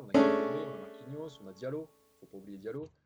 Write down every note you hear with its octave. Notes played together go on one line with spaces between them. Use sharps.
A3 C#4 D4 G#4